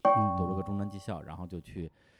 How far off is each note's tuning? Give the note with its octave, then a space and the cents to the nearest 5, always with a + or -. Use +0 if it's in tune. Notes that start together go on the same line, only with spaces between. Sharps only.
D5 -30 G5 -5 C#6 +0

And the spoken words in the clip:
嗯。读了个中专技校，然后就去